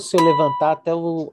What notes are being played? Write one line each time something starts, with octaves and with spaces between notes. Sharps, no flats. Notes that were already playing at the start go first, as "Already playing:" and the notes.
B5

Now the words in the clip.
seu levantar até o,